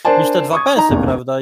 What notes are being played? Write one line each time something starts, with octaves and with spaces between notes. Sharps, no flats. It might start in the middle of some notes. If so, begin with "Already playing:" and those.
D4 A#4 C5 D5 G#5 A5
C#6 D#6 G#6
D#4 A#5
F1 A#1 D#2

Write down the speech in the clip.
niż te dwa pensy, prawda?